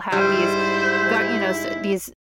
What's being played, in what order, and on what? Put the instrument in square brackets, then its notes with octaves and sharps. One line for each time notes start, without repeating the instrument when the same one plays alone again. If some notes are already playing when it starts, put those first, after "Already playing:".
[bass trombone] G#2 [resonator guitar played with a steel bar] G3 [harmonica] E4 [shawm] C5